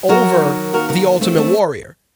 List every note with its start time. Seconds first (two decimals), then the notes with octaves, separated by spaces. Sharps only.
0.09 F#3 F#4 A#4
0.41 D#3
0.73 D#2 F#4 A#4
0.89 F#4 A#4
1.05 D#2
1.21 A3 C4
1.37 A3 C4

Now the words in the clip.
over the Ultimate Warrior.